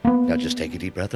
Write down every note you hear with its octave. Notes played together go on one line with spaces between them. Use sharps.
A#3 B3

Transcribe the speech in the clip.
Now just take a deep breath